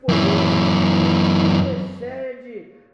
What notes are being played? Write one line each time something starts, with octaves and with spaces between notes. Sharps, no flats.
F#2 E3